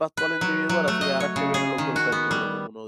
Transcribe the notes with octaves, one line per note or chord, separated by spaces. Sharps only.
B4
F#3
F#3
A3
D#5
C#5
C#3
G#4
D#3
F#4
B3
G3